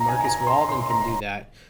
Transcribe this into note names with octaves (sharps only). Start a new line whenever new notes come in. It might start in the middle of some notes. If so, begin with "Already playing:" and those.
Already playing: A#5
G#5
A#5
C6
C6
A#5